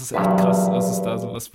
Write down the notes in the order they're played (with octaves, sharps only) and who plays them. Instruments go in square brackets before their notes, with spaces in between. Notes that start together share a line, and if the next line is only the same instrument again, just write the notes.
[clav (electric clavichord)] A#1 E2 G2 [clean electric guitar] F#3 B4